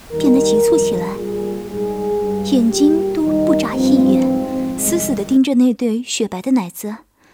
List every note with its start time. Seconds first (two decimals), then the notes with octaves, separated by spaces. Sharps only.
0.11 D#2 D#3 G3 A#4
0.64 F2 D#3 G3
1.15 A#2 G3 G#4
1.66 G#2 G3 G#4
2.18 G2 G3
2.69 A#2 G3 G4
3.22 D#2 D#3 G3 D#4
3.73 G2 F3 C4
4.25 G#2 F3
4.76 F2 C3 D#3 G3 G#3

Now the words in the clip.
变得急促起来，眼睛都不眨一眼，死死地盯着那对雪白的奶子。